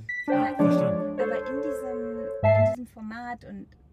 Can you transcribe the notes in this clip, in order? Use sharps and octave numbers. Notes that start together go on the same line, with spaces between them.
B6
D4 C5 G5
F3 G#3 D4 C#5 D5
A4 C5 C#5
G#2 E5 A5 C7